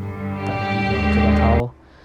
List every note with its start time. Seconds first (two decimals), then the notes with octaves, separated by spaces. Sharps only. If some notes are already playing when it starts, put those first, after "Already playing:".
Already playing: G2 D3 G3
0.36 G4
0.87 D#2 D3 G#3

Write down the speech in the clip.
大家一定要知道他哦，